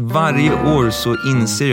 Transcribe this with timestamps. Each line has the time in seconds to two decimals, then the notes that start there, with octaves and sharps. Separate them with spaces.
0.10 G3
0.29 B2 B3
0.46 C#2 F3 A#3 B3
0.82 D5
1.14 F6
1.34 G#2